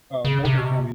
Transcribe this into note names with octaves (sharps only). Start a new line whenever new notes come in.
C#3
C3
B2
C3